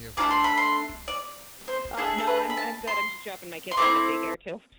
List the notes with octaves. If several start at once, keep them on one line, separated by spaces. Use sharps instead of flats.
A3 D4 F4 G#4 D6
C6
B5
C6
D5
C5
A3 D4 G#4 A4
A4
B4
B5
A5
C6
C6
A3 C4 E4 D6